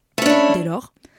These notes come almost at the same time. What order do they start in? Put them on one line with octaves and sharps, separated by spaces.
A3 C#4 D4 E4